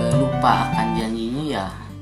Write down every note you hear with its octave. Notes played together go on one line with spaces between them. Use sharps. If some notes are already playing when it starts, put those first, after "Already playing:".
Already playing: E3 C5 D5
C3 D5
B3 F#5
D4 G5
E3 A5